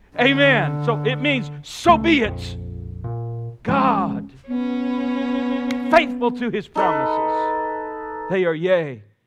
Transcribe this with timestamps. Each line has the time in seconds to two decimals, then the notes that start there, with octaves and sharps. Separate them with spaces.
0.17 D3
1.85 D#1 C#2 A3
2.24 A#1 F2
3.04 A#2
3.68 A1 F3 G#3 C#4
4.48 B3 C#4
6.75 D#4 A4 B4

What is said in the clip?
amen. So it means so be it. God faithful to his promises. They are yea